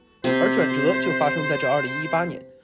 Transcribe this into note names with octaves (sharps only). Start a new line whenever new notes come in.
C3 C5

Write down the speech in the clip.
而转折就发生在这二零一八年，